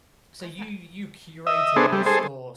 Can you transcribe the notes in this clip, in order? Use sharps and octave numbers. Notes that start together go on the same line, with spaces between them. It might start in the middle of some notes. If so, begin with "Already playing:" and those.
D#5 E5
B3 D4 G#4 A4 C5
G3
G#4 A4 C5